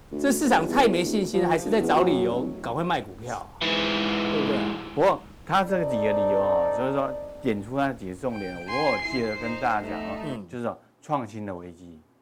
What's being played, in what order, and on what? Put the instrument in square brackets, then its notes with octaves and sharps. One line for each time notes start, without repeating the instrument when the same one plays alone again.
[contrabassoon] D2
G1
E2
D2
F3
D2
E2
F#3
D1
[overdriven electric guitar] G#2 E3
[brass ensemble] C4 D#4 A4 D5
[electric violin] G5
G#5 C6
E4 C7
D#4 C5
A3 D#4